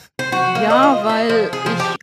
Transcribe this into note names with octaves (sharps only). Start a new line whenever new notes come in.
C5
F#4
A#3
D#5
F4
E5
F3
G#4
F3
G4